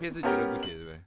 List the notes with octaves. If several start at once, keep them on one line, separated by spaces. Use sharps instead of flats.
B3 C#4 G4 A#4 A#5
F#7